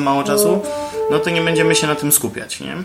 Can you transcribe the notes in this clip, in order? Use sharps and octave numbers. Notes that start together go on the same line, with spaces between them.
G#3
D4
A4
A4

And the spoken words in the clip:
mało czasu, no to nie będziemy się na tym skupiać, nie?